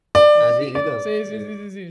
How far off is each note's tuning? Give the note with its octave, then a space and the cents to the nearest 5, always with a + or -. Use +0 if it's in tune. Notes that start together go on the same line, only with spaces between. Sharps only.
D5 +20
D5 -25